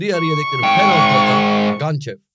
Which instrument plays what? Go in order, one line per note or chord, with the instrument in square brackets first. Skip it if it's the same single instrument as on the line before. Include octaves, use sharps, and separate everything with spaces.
[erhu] C#6
[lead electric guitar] G#2 G5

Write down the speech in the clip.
Diğer yedeklerim penaltı atan Gançev.